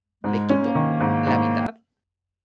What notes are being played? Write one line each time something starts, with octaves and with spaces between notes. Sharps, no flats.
G#2 G#3
C#4
A#3
D#3
G#2
G#2